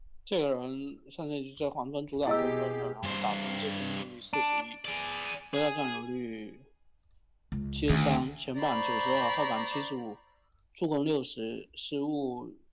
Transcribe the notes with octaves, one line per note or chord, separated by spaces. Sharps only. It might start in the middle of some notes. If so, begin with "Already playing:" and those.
B2 E4 G4 G#4 D#5 E6
G2 C5
D4
G#4 D5
G#4
C#2
D2 D#3
C5 D5 A#5 B5 C#6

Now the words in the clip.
这个人上赛季在黄蜂主打中锋的，然后打分真实命中率四十一，回合占有率七十三，前板九十二，后板七十五，助攻六十，失误